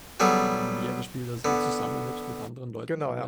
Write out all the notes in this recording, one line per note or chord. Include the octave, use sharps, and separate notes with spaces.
F#3 G3 B3 G#4 A4
D3 B3